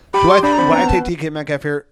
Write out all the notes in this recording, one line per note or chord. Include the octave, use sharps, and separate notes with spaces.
G4 G5 B5
C6
D4 D5 B5
A#5
C4 C5 B5
B3 B4 A#5
A5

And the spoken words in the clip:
do I th- would I take DK Metcalf here?